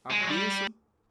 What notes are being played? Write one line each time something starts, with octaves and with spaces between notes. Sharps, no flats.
G#3
F#3
G3